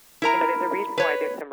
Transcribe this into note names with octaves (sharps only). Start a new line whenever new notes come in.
E4 A#4 A#5
B4 C#5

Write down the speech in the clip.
You know, there's a reason why there's some